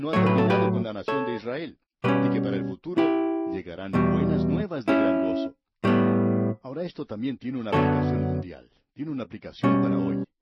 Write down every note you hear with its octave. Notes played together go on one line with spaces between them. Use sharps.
A2 F#3 A3 C#5
B4
A4
G4 B4
A4 C#5
B2 G3 C#4 G4 B4
E4 G4
E2 B2 G3
C#4 E4
A2 G3 B3
F#2 D3 F#3 B3 A4 C#5
B2 G3 C#4